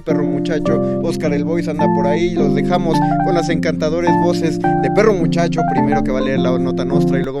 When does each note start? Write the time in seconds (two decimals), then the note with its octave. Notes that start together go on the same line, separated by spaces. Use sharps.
0.09 C3 F3 D4 F4
0.65 F2 C3 G3 C4 F4 D5
1.23 A2 F3 D4
1.79 A2 F3 A3 F4 A5
2.36 D3 G3 C4 F4
2.94 D3 F3 D4 A5
3.02 G5
3.11 F5
3.20 G5
3.50 G2 F3 C4
4.07 A2 F3 D4 F4 A5
4.64 F2 D3 F3 D4 F4 G5
5.20 D3 F3 C4
5.58 F5
5.68 G5
5.77 F2 C3 A3 D4 A5
5.92 G5
6.20 C5
6.34 A2 F3 C4 F4
6.92 D3 F3 C4 F4